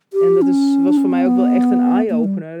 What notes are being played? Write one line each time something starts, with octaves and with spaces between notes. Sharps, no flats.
G4
C#4
D4
C#4
C4
B3
A#3
G3